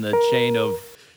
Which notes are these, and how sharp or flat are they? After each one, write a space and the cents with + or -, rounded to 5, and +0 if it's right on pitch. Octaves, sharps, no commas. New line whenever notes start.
A#4 +20